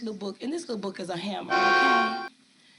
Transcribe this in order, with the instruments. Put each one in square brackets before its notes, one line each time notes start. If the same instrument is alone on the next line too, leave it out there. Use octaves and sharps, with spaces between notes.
[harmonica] F4 F#4 G5